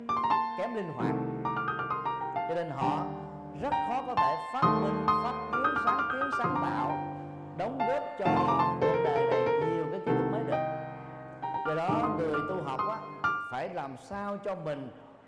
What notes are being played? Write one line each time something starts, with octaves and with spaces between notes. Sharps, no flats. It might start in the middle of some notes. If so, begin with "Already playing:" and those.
Already playing: A#3
D6
C6
A#5
A5 C6
C2 C3 D#3 A3
A#5 D6
D6 F6
D#6 G6
D6 F6
C6 D#6
A#5 D6
G5 A#5
F5 A5
D#2 D3 G3 D4 G5 A#5
G5 A#5
A5 C6
D#2 D#3 A3 C6 D#6
C6 D#6
D6 F6
D#6 G6
D6 F6
C6 D#6
D6 F6
D#6 G6
D#6 G6
D6 F6
G1 F2 D3 C6 D#6
A#5 D6
G5 A#5
A5 C6
G5 A#5
F5 A5
F1 F2 D#3 A3 F5 A5
A5 C6
A#5 D6
A5 C6
A4 C5
A#4
A4
A#4
A4 C5
A#4
A4
C2 C3 D#3 A4
D#5 G5
G5 A#5
G5 A#5
D6 F6
G1 G2 D#3 A3 D#4 A#5 D6
C6 D#6
D6 F6
C6 D#6
D6 F6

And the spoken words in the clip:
kém linh hoạt. Cho nên họ rất khó có thể phát minh phát kiến sáng kiến sáng tạo đóng góp cho cuộc đời này nhiều cái kiến thức mới được. Do đó người tu học á, phải làm sao cho mình